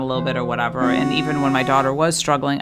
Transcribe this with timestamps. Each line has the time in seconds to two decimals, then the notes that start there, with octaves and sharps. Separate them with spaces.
0.14 E3 C5
0.81 C4 F4 F#4